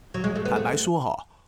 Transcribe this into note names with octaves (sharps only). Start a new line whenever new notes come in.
F#3
G#3
A3
B3
A3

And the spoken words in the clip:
坦白说哈，